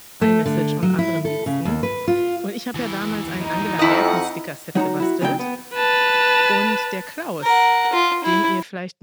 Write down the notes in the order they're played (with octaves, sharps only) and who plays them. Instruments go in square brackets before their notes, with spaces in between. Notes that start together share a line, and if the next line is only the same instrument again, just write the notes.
[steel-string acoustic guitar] A3
D3
F#3
E4
A4
C#3
D#2
B4
F4
[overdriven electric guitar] D#2 E3
[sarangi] D#4
[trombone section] F2 [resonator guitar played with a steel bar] E4 D#5 [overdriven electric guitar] F#5
[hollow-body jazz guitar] F#3 D#4 F#4 A#5
E4 F#4
D#2 C#3 F#3 D4 G5
B3
[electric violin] B4 A5
[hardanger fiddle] A#4 F#5
F4
E4